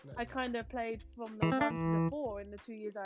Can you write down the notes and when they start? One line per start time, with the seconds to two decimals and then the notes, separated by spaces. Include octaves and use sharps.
1.42 E3
1.52 C4
1.61 D4
1.70 E3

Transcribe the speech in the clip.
I kind of played from the one to the four in the two years I